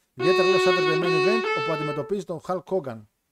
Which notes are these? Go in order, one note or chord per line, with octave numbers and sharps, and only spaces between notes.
F#4
F#4
A4